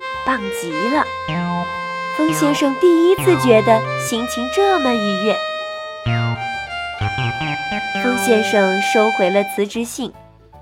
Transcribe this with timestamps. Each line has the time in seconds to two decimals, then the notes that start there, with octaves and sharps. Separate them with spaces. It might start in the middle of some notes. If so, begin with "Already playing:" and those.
Already playing: C5
0.40 A#4
0.72 C5
1.03 C5
1.28 D#3
1.35 F3
2.28 D#3
3.18 D3
3.23 C3 C5
3.55 C5
3.86 D5
4.18 D#5
6.06 A#2 F5
6.38 G5
6.69 F5
7.00 G#2 G5
7.18 C3
7.23 A#2
7.41 D#3
7.47 D3
7.71 G#3
7.95 G3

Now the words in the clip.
棒极了。”风先生第一次觉得心情这么愉悦。风先生收回了辞职信，